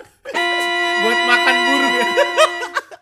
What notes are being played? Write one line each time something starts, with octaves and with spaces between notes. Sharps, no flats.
F4 B5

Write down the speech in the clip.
buat makan burung ya.